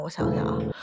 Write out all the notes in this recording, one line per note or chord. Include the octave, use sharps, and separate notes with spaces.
E1 E2 C#3 E3 A3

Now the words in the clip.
我想想啊，